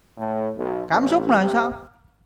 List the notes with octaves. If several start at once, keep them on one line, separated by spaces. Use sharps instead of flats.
A2
B1
A1
C3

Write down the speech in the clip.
Cảm xúc là sao?